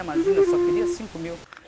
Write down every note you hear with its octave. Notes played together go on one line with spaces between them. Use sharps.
E4
G4
G4
F4